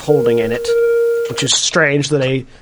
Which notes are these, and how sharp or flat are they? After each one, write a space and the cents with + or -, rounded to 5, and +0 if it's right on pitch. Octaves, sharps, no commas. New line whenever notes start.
A#4 +5
A#4 +5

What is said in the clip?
holding in it, which is strange that a